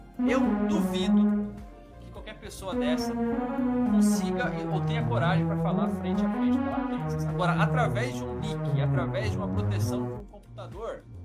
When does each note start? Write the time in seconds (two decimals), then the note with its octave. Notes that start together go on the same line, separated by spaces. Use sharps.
0.19 B3
0.27 C#4
0.36 B3
0.46 G#3
0.75 F#3
1.03 G#3
2.72 B3
2.95 A#3
3.16 A#3
3.32 C#4
3.37 B3
3.49 C#4
3.58 B3
3.86 G#3
4.15 F#3
4.42 E3
4.71 D#3
5.00 A#2
5.21 D#3
5.27 E3
5.70 F#3
5.77 G#3
5.85 F#3
6.13 G#3
6.34 B3
6.50 B3
6.54 C#4
6.77 B3
6.97 D#3
7.19 D#3
7.34 D#3
7.40 E3
7.58 E3
7.61 D#3
7.83 B2
7.90 A#2
7.98 B2
8.11 B2
8.39 D#3
8.68 C#3
8.96 B2
9.24 F#2
9.44 F#2
9.53 G#2
9.81 B2